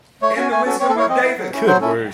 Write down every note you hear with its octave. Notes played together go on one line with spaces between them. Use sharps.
A3 C#5
C#4 F#4 G#5
A3 G#5
C#4 F#4 A4
C4 C#5
A4
E4 C#5
C4 D#5
E4
F#3
C#4 E4
F#3 C5
C#4 E4 A4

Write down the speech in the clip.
and the wisdom of David Good word.